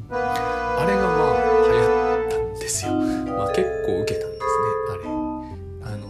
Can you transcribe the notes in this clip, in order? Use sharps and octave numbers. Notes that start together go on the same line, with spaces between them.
A#3 B3 B4
A4
C4 D#4 F4 D#5 F#5
B4 D5 F5 G5 D#6
G#4 A4 D#5
G#4 A4 C5 B5 C#6 D#6
B3 D#4 D#5 A5